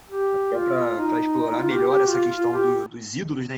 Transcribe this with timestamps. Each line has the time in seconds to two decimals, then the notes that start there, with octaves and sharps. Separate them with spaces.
0.08 G4
0.53 F4
0.98 D#4
1.42 D#4
1.58 F4
1.72 G4
1.88 G4
2.09 F4
2.32 F4
2.54 G4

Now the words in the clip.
até para explorar melhor essa questão do, dos ídolos, né?